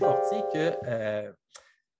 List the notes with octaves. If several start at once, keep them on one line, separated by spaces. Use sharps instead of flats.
G4 G#4 C5 D5 F5 G5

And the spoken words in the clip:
Fortier, que euh,